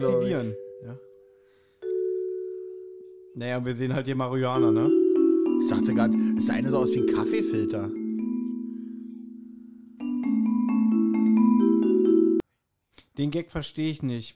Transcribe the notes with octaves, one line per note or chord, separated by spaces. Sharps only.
G4 B4
F#4 A4
E4 G4
E4
D4 F#4
C#4 E4
B3 D4
A3 C#4
D4
A3 C#4
A3 C#4
B3 D4
F#4 A4
E4 G4
C#4 E4
C#4 E4
A3
B3
B3 D4
A3 C#4
B3
A3 C#4
C#4 E4
A3 C#4
A3
B3
E4 G4
D4 F#4
E4 G4